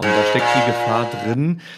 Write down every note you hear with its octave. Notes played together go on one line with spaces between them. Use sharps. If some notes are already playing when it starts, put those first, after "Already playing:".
G#2
A#2